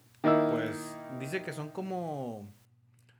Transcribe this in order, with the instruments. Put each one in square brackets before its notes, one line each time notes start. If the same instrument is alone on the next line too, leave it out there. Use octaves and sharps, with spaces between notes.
[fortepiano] D#3 A#3 D#4 E4 E6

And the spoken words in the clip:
Pues dice que son como...